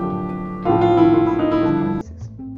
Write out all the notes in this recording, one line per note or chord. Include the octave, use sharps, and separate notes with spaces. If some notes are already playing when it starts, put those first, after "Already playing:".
Already playing: F#2 D3 F3 G4
A2 F3 F4
F4
E4
F4
E4
D#4
E4
G2 D3 F3